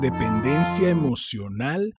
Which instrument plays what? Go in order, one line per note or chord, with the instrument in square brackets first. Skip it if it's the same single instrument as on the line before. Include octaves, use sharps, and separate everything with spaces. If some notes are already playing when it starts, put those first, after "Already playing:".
Already playing: [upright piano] F2
[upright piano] D#4 [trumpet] A4
[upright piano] F3
[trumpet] F4
[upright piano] F3
A3